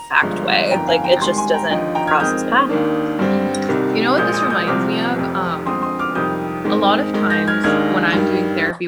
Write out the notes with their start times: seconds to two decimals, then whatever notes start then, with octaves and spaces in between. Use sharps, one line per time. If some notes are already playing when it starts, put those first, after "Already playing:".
Already playing: A#5
0.22 G1 G2 F3 G#3
0.71 G1 F2 D#3 G5 A#5
0.87 F5 G#5
1.04 G5 A#5
1.21 G#1 G#2 D#3 G3 G#5 C6
1.38 G#5 C6
1.54 G5 A#5
1.70 D#2 D3 F3 D#5 G5
1.95 G5 A#5
2.07 F6 G#6
2.20 F2 D#3 G#3 C4 D#6 G6
2.69 D#2 D#3 A#3 D4
3.19 G2 D3 G3 C4
3.68 C2 C3 D#3 G3
4.17 A#1 A#2 G#3 D#6 G6
4.33 D#6 G6
4.50 D#6 G6
4.67 C2 C3 F3 C4 D6 F6
5.16 F1 F2 C3
5.66 F2 D3 G#3 C4 C6 D#6
5.82 C6 D#6
5.99 D6 F6
6.15 F2 C3 D#3 G3 D#6 G6
6.64 G#2 D#3 G#3 C4
7.14 G#2 D#3 G#3
7.30 G6 A#6
7.47 F6 G#6
7.63 D#2 D#3 G#3 D4 F6 G#6
8.13 G2 D#3 G3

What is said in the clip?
fact way like yeah. it just doesn't cross his path mm-hmm. you know what this reminds me of um a lot of times when i'm doing therapy